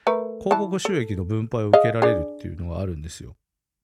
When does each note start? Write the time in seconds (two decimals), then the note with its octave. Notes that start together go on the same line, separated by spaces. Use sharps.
0.07 A3 A#4 B4
0.51 E3 A5
0.85 A4
1.73 G#4 D#5 F5
2.02 D4 G#4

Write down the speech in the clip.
広告収益の分配を受けられるっていうのがあるんですよ。